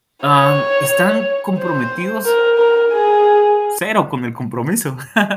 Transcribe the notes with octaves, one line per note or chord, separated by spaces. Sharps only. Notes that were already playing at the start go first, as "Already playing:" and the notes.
C#5
C5
A#4
A#4
G#4